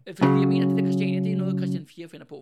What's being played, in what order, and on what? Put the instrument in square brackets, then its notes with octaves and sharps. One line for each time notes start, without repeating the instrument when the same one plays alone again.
[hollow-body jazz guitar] C#3 F#3